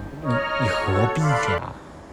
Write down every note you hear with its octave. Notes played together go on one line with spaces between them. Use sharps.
C#5 D#5 A#5 F6
F#4 A4 C#5
A4 D5 F5 B5 C6 F#6